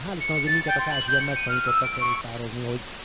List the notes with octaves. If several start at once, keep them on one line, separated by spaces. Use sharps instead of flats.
C#7
A6
G5
C6
F#7
G6
C#7
D#7
F6
E6
D7
C#6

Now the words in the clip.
Hál' Isten azért minket a KSI-ben megtanítottak kerékpározni, hogy